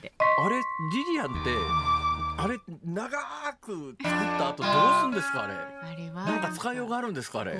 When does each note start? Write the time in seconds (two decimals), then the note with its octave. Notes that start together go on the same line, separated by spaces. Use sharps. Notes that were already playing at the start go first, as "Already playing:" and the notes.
0.20 D#5 C6 C#6 B6
1.34 D#2 D6
4.04 F2 D4
4.62 C3 G3 F4
5.12 C#4
6.27 D#4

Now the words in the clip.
あれリリアンって、あれ長く作った後どうすんですかあれ？あれはなんか使いようがあるんですかあれ？